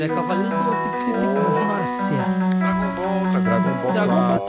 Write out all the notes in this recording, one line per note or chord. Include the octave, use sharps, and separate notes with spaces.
B3
G3
E3
F#4
B3
G3
E3
F#4
B3
G3
F#3
F#3
E4
C#4
F#3
F#3
E4
C#4
F#3
F#3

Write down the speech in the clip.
é, Cavaleiros tô, tem que ser, tem, vai vir na hora certa. Dragon Ball, Dragon, Dragon Ball Dragon Ball clássico.